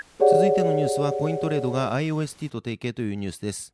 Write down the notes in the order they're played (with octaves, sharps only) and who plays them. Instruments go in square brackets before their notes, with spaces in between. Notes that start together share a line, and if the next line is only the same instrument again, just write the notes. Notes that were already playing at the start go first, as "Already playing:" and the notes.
[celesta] G4 G#4 C#5 D5 F#5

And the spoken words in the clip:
続いてのニュースは、コイントレードが IOST と提携というニュースです。